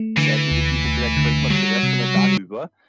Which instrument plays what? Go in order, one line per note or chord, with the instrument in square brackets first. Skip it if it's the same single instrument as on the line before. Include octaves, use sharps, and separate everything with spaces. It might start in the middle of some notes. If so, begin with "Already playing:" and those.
Already playing: [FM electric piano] A3
[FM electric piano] D3 [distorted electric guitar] E3
[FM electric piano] D2
D2
D3
[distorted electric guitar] F#3 [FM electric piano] G3
[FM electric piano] C3
G3